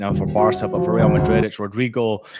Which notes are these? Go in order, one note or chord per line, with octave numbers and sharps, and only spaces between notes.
D#1
F#4
F3
G#1
D2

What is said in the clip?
now for Barca. But for Real Madrid, it's Rodrygo,